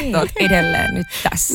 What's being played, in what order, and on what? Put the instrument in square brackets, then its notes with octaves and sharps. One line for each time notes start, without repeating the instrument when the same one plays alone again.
[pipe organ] G5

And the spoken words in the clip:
sitten oot edelleen nyt tässä.